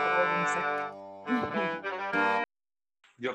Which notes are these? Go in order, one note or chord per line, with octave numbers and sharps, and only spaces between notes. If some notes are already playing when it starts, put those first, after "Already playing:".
Already playing: G2 D3
D3
D3
E3
G3
F#3
G3
G2 A#3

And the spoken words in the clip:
por Beyoncé. Yo